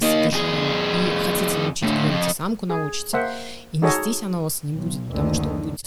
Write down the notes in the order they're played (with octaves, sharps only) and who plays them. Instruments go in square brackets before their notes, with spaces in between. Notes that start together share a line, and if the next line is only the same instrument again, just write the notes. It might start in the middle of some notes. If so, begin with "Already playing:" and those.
[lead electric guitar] A#3 D#4
F2 G#4
A2 D3
F2
[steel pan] G#4
A#3 C5 E5 F#5
D#4 F#4 G#4 A4 C#5 D#5
[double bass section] B1
F#1 D2 D3 D#3